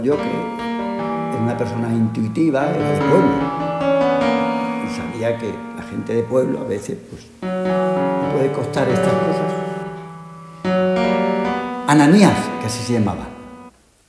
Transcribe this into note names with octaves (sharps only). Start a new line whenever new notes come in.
G3
A#3
A#3
G3
E3
D3
D3
C#3
D3
E3
D4
C#4
B3
A#3
F#3
F#3
E3
C#3
D3
G3
F#3
E3
F#3
A#3
G3
B3
B3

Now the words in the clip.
yo que era una persona intuitiva, era de pueblo, y sabía que la gente de pueblo a veces pues, le puede costar estas cosas. Ananías, que se llamaba,